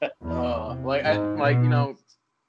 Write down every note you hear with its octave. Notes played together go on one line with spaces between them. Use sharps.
E2
C3
G#2
B2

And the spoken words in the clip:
like I like you know,